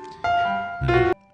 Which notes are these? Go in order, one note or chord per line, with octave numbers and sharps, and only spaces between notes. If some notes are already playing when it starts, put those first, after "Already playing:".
F5
F4
F#4